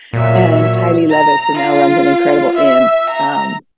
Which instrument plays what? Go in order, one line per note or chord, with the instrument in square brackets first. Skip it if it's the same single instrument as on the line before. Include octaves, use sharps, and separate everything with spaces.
[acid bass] A#2 [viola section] F#3 C#5 E5
[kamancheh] A#5
F4
E5
A#5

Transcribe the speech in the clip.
And Tylee Levis, who now runs an incredible inn um,